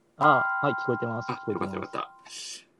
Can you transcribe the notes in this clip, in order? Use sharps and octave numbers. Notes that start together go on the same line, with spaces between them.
G5 B5 C6 F6